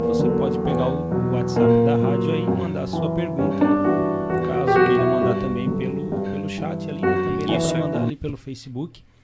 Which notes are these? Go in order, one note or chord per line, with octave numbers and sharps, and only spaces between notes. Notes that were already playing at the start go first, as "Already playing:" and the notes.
Already playing: E2 A#3
D3 F#3
E2
B2 F#3
A#2 A#3
F#3
F#2
E3
G2 C#4
D4
E3 F#4
E2 F#4
F#4
G4
B2 F#3 F#4
E4
G2 F#4
D3 F#3
G2
E3
F#2 F#4
E3
A#2